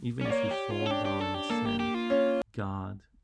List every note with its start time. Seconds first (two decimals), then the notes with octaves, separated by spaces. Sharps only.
0.21 C#4 D5
0.30 A#3 C#5
0.51 G4
0.71 F4
0.80 C#4
0.86 A4
0.91 D4 G4
1.05 G4
1.20 A4
1.34 G4
1.50 A#3 A4
1.65 G4
1.80 G4
1.94 F4
2.10 C#4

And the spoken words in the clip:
Even if you fall down in sin, God